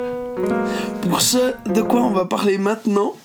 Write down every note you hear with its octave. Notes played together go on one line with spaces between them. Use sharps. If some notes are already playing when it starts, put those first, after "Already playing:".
Already playing: B3
F#3
G#3
A#3
F3
G#3
G#3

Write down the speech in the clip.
pour ce de quoi on va parler maintenant.